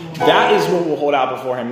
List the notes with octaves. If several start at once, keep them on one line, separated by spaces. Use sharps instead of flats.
E2 G#4 B4 F5 F#5 A5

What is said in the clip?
that is what we'll hold out before Him.